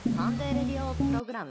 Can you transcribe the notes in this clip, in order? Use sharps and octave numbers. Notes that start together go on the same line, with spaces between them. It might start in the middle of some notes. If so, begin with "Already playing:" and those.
C#3 A#3
G#3
A#3
D#2
B3
D#2
C#3 C#4